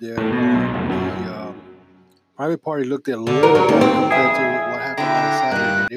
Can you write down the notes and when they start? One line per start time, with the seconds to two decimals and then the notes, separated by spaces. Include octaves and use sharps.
0.18 A2
0.32 B2
0.55 B1
0.74 F1
0.90 F#2
3.27 D3
3.43 A#4
3.55 F#3
3.69 D#2
3.81 C4
4.11 F2 G#4 E5
4.97 D3 F#3 E4 G5 A#5 D6
5.51 G2 D#3 A#3 F#6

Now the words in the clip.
there. Um, the um, private party looked a little better compared to what happened last Saturday. They